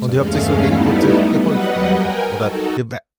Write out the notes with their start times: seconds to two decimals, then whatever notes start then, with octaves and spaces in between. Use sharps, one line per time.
0.14 E2 G2 G#3 A3 C#4 F5
0.60 G3 A3 B3 D#4 E4
1.39 F#3 G3 B4 D#5 F#5
1.91 A#4 G5 G#5
2.39 D#4 F#4 A4